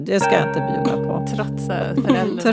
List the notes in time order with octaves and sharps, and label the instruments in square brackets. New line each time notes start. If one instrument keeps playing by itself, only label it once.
[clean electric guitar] C#2 C#5 A5 [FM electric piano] A#4 G5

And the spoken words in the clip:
det ska jag inte bjuda på. Trotsa föräldrarna.